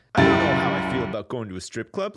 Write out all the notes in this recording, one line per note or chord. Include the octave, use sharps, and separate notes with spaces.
C#2 F#2 G3 E4 A6